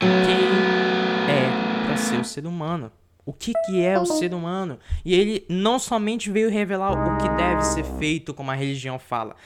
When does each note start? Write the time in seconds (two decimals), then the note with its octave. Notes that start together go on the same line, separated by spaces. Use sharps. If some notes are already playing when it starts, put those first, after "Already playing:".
0.02 F#3 A3 B3
3.55 E5
3.95 F4
4.10 D#4
6.89 C2 G#3 D#4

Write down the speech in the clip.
quem é para ser o ser humano. O que, que é o ser humano? E ele não somente veio revelar o que deve ser feito, como a religião fala.